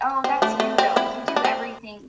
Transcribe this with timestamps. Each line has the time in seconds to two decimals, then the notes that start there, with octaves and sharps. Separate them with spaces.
0.24 C4
0.42 A3 D4
0.60 A3
0.78 C4
0.96 C4 E4
1.28 E4
1.36 D4
1.45 C4